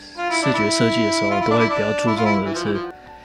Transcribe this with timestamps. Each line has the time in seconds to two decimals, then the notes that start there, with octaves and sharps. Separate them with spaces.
0.18 F4
0.30 E4
0.43 D4
0.54 E4
1.31 F4
1.41 E4
1.51 D4
1.59 E4
1.70 D4
2.07 E4
2.17 F4
2.26 E4
2.45 E3
2.55 F3
2.65 E3
2.73 F3